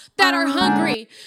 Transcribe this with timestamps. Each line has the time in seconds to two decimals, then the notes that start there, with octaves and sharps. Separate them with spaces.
0.20 C#4 B5 E6 G6
0.61 D3 G#3 A#3 D4 F#5 G#5 A#5 G6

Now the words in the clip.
that are hungry,